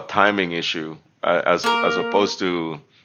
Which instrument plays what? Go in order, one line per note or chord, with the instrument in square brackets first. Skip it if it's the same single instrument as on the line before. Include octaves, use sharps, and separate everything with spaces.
[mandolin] A#3 A#4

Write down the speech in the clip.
timing issue uh, as as opposed to